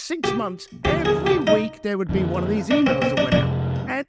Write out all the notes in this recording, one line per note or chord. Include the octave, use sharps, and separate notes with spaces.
G4
D#2 D3 F3 G4
G#4
G4
D#4
F2 D3 F3
D4
C4
C4
D4
F2 C3 F3 G#3 D4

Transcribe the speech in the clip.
six months, every week there would be one of these emails that went out. And